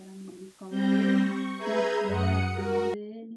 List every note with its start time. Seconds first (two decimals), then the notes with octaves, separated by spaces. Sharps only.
0.70 G3 C4 G6 A#6
1.19 C#6
1.57 G#4 B4 E5 A#5 G6 G#6
2.07 F#2 F#5 D#6 C#7
2.53 F#4 A#4